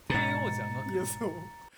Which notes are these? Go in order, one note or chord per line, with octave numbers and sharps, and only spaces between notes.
G#2 B2 A#5 A6 C#7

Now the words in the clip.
帝王じゃん悪いや、そう。